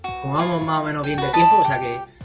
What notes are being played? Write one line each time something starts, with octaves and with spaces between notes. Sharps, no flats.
F#4
E4 F4 C#5
G5
F#4 B4
D5 D#5 A5 B5
G4 G5